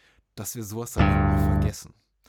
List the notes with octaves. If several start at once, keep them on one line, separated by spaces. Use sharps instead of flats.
D1 D2 G2